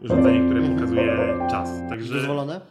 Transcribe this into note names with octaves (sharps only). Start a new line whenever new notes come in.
F2 F3 C4 C5
D5
C5
C5
D5
C5
D5
G5